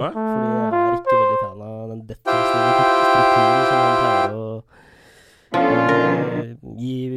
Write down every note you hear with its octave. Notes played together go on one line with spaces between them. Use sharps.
A3
F4
C5
E4 F4 G4 C5 G5
F3 B3 C#4 D4 F4 A4
D3 D#3 F3 A#4